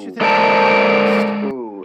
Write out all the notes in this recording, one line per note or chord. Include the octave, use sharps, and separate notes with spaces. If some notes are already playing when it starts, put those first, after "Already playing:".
G#3 A4 A#4 C5 D5 A5